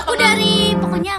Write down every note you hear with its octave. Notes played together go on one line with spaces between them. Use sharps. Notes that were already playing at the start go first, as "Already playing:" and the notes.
G2
F3
F3
G2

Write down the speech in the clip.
aku dari pokoknya